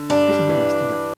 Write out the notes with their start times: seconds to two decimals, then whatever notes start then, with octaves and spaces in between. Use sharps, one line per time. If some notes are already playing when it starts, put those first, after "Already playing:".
Already playing: D3
0.09 G2 D4
0.29 G3
0.49 E3